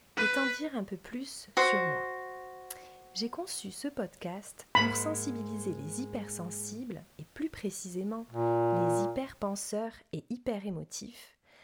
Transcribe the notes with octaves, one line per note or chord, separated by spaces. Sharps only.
B4
F#4 C5
G#2 G#3 A#3 B5
A#2